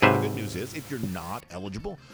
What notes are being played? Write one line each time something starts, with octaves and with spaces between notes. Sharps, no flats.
G#2 C3 F#3 B4 C5 E5